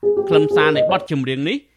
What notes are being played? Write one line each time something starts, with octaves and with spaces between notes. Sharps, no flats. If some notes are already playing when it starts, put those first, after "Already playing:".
G#4
G4
G#4
G#4
A#4
D#5
C#5